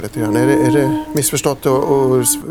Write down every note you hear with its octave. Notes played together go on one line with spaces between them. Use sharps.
D#4
D4
D4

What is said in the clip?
Lite grann. Är, det, är det missförstått och, och